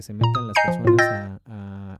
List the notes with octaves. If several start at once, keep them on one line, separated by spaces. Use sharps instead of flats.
A#2 A#5
D#6
D#5 G#5 A#5 G6 C7 C#7
F3
A2 F4
D#5 G5 E6 G6 A6 A#6